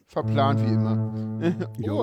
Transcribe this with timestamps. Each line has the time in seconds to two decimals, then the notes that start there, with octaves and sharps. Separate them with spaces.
0.20 A2
1.11 A2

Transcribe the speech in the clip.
Verplant wie immer. oh, Jo.